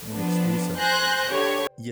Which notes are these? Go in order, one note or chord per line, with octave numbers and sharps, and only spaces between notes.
F3 B3 D4
C5 G#5 F#6 G6 A#6
D3 G4 C#5